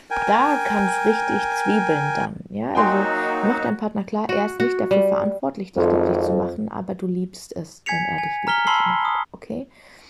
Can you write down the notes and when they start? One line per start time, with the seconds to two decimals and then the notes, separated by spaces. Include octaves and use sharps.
0.11 A#4 G5 G#5
2.75 F#3 A#3 D#4 F#4 G5 G#5 C6
4.29 F#4
4.60 F#4
4.91 G3
5.77 G#1 F2
7.86 G#5 G#6 B6 C#7 F7
8.18 G#5
8.47 A#5 F6 B6 G7
8.67 A5 B5 C6 E6 C7 G7
9.05 D#6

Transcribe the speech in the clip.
Da kann es richtig zwiebeln dann. Ja, also mach deinem Partner klar, er ist nicht dafür verantwortlich, dich glücklich zu machen, aber du liebst es, wenn er dich glücklich macht. Okay?